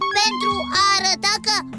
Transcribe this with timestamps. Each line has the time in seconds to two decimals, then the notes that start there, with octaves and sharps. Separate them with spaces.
0.01 C#6
0.11 G#6
0.21 A5
0.31 C6
0.41 C#6